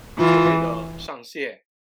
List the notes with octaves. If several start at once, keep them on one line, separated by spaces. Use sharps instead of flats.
E3 F4